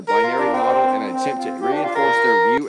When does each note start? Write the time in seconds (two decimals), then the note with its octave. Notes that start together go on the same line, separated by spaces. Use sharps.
0.08 A#4
0.23 F4
0.38 D4
0.53 C4
1.14 C4
1.38 F4
1.61 G4
1.72 D4
1.84 F4
1.95 A#4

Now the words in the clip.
binary model in an attempt to reinforce their view